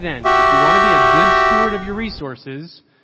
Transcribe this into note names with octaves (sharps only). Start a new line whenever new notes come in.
F#4 G4 E5